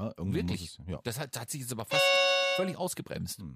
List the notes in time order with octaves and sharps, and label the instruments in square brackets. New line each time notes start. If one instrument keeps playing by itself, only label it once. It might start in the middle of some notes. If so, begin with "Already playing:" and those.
[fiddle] C#5 F#5